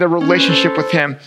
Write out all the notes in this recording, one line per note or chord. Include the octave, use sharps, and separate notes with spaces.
C#4
B4
C5
A4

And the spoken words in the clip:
the relationship with him.